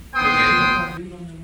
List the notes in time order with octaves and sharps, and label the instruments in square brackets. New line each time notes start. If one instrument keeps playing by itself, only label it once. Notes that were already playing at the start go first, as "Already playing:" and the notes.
[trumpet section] B3 C5 G5 C6 D#6